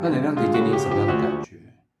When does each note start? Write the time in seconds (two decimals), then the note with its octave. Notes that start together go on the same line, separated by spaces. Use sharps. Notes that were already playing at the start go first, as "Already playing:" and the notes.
Already playing: G2
0.12 D3
0.36 G#3 F4
0.54 F#4
0.61 C#3
0.73 G4
0.85 F3
0.91 G4
1.08 D2 F#4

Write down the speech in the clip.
那能量体给你有什么样的感觉？